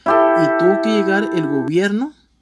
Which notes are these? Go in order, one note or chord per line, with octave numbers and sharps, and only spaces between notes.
E4 G4 A4